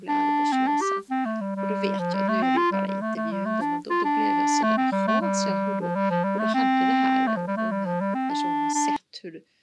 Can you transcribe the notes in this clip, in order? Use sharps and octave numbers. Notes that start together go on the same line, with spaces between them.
D4
C4
D4
G4
C4
A3
G3
G3
F3
G3
A3
C4
F4
G3
G3
A3
A3
G3
A3
D4
F4
D4
A3
C4
G3
A3
G3
F3
G3
F3
G3
A3
C4
A3
F3
G3
A3
G3
F3
G3
C4
D4
D4